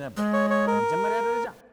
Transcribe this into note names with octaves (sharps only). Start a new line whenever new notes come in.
G#3
C#5
C#5
A#4